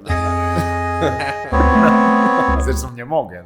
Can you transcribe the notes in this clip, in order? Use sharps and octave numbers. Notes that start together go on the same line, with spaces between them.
F2 G#4 D#5
D2 B3 C4 C#5
A3
C#2